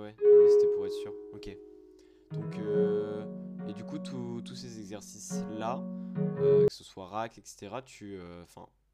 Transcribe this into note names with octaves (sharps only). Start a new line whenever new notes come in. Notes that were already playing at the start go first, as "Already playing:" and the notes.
G#4
F#4
E4
D#4 F#4
D#3
E3
F#3
G#3
F#3 A#3
F#3 A#3
F#3 A#3
D#3 F#3
C#3 E3